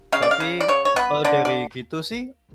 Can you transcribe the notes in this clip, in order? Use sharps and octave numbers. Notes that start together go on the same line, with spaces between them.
C#3 F5
D5
F5
C#3
D5
C#3 C#5
C#5
B3 B4
D3 D5
D5